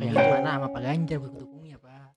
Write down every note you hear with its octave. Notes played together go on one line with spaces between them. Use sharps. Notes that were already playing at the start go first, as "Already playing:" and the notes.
C#4 C#5 F#5 G5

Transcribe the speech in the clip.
Ya kan Gitu. mana sama Pak Ganjar buat pendukungnya Pak.